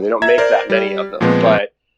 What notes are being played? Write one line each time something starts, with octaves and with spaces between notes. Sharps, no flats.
E5 A#5 G#6
A#4 C5 D5
G3
A#2 F3 G#3 B3 C4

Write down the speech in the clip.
They don't make that many of them. But